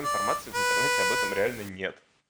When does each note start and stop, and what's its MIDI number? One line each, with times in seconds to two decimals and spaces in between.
0.04 0.35 74
0.55 1.48 71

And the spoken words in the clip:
информации в интернете об этом реально нет.